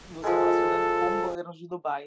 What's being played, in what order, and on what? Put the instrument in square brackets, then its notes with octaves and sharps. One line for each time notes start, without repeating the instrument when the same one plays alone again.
[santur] F3 G#3 [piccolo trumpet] A4